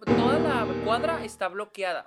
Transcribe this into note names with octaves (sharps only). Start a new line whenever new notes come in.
D#2 A#2 E3 G3 A#3 B3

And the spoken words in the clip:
toda la cuadra está bloqueada.